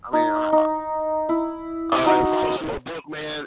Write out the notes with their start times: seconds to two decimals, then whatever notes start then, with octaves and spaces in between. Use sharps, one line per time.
0.13 D#4
0.52 D#4
1.29 E4
2.06 D#4 F#4